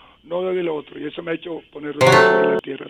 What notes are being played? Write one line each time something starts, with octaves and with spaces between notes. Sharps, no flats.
C3
F#3
A3